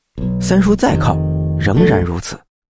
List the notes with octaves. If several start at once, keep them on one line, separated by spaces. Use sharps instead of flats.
B1
F1 C3 D#3
D#1 B1 D3 A3